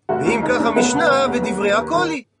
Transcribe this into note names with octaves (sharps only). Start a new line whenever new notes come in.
F1 F#4
D#2 F4
F1 D#4
D#2 D4
F1 B3
D3
F1
D#2
D#2
D#2
D#2
D#3